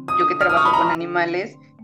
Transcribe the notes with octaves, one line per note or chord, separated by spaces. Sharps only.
D#6
F6
D#6
C#6
B5
A#5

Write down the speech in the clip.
yo que trabajo con animales,